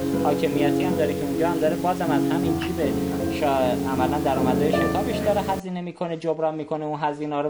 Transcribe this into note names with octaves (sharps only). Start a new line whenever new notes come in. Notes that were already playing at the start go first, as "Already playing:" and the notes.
Already playing: F#2 C#3 E3 C5
F#2 B4
C#3 E3
F#2 B4
C#3 E3
F#2
C#3 E3
E2
C#3 F#3 A3 C4
E2 C5
C#3 F#3 A3 C4
E2
C#3 F#3 A3 C4
E2 D5
C#3 F#3 A3 C4 D#5